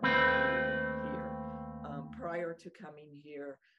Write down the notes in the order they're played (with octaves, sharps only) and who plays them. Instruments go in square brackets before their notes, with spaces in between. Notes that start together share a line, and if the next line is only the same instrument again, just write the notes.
[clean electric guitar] D#2 A3 C4 B4